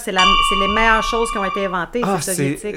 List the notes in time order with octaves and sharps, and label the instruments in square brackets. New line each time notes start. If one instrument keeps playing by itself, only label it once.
[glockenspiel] C#6 F7 F#7 [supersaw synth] D6